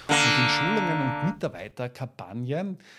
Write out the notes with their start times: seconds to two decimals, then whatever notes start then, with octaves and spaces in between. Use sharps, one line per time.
0.09 D3 A#3